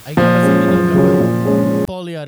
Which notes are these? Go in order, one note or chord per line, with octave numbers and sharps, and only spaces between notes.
A#2 F3
G#3 C#4 G#4
F#2
C#3 F#3 C#4
A#2
G#3 C#4 G#4